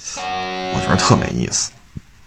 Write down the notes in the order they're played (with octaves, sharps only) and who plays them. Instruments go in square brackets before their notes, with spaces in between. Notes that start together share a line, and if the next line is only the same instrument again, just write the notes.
[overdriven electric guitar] C#4 F#4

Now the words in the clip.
我觉得特没意思，